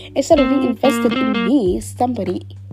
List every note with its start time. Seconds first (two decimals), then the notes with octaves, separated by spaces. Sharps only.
0.38 C4
0.85 A#3
1.11 A#3
1.16 C4
1.34 A#3